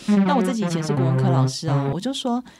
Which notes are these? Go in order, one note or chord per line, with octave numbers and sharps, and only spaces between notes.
G#3
G3
F#3
F3
E3
D#3
D3
C3
C#3